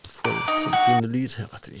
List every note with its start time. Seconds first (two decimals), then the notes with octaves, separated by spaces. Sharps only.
0.24 D6
0.48 D#4
0.73 F#4